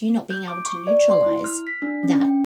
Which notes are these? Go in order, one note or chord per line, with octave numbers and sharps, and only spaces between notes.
G6
D6
C#6
D5
C6
E4
F6
B6
D4
C#4
G5